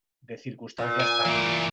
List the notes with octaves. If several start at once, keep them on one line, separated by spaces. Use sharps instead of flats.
A#2
G#5
E3 A#3